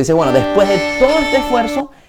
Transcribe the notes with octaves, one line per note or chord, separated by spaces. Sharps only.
D4 G4
A4
D4 A4